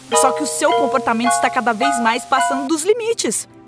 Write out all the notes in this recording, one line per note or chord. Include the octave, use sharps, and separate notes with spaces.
A#4 D#5 G#5 B5 D#6
A#4 F5 B5
F5 G#5 C#6 F#6
F5 G#5 D#6 F#6
F5 B5 F#6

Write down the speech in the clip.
Só que o seu comportamento está cada vez mais passando dos limites.